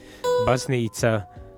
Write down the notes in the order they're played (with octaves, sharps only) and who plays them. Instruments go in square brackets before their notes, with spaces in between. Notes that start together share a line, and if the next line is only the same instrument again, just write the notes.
[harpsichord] B4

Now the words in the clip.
Baznīca,